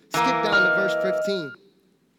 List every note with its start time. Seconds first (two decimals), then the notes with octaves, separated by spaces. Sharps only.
0.14 E3 A#3
0.52 D#5 F6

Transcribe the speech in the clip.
Skip down to verse 15.